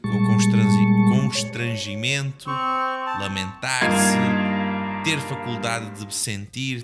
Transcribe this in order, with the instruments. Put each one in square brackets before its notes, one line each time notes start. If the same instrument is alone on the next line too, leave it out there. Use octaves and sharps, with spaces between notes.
[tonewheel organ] A#2 G3 G#3 A5 C#6
C#5
[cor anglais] C4 [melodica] C#6
[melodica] A5
[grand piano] G2 A#3 D#4 F4 G#6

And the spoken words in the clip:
ou constrangimento, lamentar-se, ter faculdade de sentir,